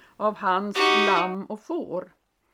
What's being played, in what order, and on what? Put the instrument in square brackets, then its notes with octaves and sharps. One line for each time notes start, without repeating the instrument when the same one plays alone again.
[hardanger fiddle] D#4 F#4 [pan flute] G4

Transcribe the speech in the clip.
av hans lamm och får.